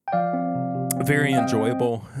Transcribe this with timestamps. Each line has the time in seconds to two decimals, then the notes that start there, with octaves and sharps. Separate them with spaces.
0.08 G5
0.12 F3 D5 F5
0.33 C4
0.55 C3
0.75 C3
0.96 C4
1.17 C3
1.33 F5
1.37 C4 D#5 G5
1.58 C4